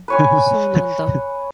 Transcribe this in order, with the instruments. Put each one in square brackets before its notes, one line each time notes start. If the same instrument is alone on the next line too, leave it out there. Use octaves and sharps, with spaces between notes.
[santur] B4 C#5 G#5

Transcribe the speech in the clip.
あそうなんだ。